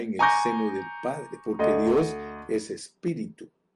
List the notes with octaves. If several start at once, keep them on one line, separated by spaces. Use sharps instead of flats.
G#5 A#5 C#6 D6 G6 A#6
D2 D#5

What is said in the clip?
en el seno del Padre, porque Dios es espíritu.